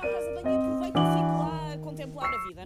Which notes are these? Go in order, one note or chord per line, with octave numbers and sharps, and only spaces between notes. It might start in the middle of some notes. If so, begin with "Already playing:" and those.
A#4 D5 D#7
C4 D#5
E3 D4 F#4 F#5 D6 F#7
D#3
C#6 E6 C7